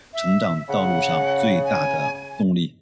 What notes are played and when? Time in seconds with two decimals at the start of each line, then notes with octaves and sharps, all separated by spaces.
0.13 E5
0.68 C#3 F#5
1.65 G#5